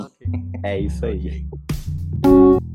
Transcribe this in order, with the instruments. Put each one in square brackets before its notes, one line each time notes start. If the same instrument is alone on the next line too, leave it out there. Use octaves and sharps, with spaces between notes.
[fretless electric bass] F#2 B3
C#2 D3 F3
F2 D3
[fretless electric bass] G1 G3 [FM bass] C#4 [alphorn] F#4